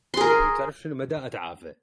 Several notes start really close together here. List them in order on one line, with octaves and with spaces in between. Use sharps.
C6 G#4 A#4